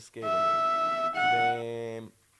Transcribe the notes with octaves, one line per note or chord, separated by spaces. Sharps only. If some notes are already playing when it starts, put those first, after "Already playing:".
E5
F#5